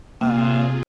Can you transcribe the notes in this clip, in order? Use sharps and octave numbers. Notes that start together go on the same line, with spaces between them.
C3 A#3 F4 G#4